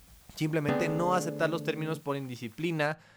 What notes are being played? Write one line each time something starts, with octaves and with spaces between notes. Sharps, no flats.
D3 A3 B3 C4 D4 G#4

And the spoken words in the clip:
simplemente no aceptar los términos por indisciplina